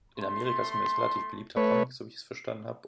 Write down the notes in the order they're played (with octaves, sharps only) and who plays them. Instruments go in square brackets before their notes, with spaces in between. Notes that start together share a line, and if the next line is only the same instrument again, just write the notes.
[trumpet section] A3 C6
[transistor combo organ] A3 B4 C#5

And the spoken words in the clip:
in Amerika zumindest relativ beliebter Comic, so wie ich es verstanden habe.